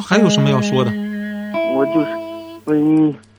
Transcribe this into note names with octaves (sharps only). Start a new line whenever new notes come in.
G#3
E4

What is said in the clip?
还有什么要说的？我就是，嗯，